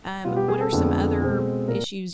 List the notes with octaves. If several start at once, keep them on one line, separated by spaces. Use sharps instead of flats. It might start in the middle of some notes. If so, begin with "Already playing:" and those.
B2 G3 B3 F4
G4
G#4
A4
F2 D3 F3 G#3 B3
B2 G#3 C4
A#2 A#4